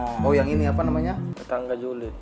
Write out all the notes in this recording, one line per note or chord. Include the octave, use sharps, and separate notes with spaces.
F2 E3 A3
F2 E3 A3
C2 C3 F3 B3
C3 F3